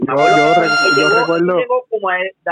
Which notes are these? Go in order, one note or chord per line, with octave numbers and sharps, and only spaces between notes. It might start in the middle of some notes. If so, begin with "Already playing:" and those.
F5
F6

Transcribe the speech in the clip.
Yo, yo, recuerdo llegó como al,